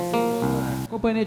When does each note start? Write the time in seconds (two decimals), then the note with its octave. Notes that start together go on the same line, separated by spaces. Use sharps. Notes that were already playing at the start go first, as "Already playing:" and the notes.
Already playing: F3
0.14 A#3
0.42 C2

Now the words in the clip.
você encontra na Companhia